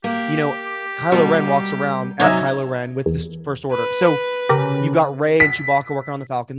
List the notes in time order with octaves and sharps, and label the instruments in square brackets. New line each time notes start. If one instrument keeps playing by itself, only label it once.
[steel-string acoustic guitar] A#3 [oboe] G4
[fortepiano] B2 [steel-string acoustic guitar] G3 A#3
[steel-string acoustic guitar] C3 F#3 D#4 [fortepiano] C#5 D#5 E5 [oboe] G#5
[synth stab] E2
[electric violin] B4
[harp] C#3 [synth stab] G4 A#4
[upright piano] B6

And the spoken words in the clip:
you know, Kylo Ren walks around as Kylo Ren with this first order. So you got Rey and Chewbacca working on the Falcon.